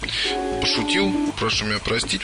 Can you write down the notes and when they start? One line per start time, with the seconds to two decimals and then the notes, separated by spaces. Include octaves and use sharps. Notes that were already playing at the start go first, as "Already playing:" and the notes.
0.24 C#4 F#4 G#4
0.39 F#4 G#4
0.69 D4
1.14 D4 E4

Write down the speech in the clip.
пошутил, прошу меня простить.